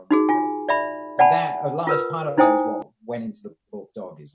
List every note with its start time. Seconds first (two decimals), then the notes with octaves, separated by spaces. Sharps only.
0.11 D#4 F#4 G#4
0.29 F4 G#5
0.69 D5 E5 B5
1.19 D5 F#5 G#5 A5 B5
1.87 F4 A#4 B4
2.38 D#4 E4 C5 G5 G#5 D#6